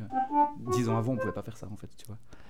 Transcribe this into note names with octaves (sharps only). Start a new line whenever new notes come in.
C4
D4
F#4
G4
C5